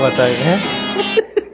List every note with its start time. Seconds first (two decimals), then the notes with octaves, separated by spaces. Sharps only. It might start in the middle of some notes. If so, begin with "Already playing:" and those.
Already playing: G2 E3 G#3 B3 D#4 G#4
0.15 C5
0.27 B4
0.39 A#4
0.51 A4
0.63 D2 C3 F3 G#3 G#4
1.00 G4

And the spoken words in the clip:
மாட்டாங்க.